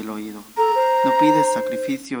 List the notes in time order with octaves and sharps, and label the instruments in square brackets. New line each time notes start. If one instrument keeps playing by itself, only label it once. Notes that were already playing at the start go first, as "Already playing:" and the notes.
[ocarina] A4 [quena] A#5
[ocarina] C5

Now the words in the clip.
el oído. No pides sacrificio